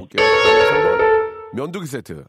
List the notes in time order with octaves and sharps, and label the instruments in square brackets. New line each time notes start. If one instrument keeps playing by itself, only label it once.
[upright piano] A4 [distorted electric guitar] C#5
[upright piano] A#4
A4
A#4
A4
A#4
A4